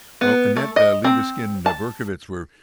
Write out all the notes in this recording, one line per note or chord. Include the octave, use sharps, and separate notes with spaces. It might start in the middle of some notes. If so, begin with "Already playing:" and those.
B3
A3
D#5
C4
A5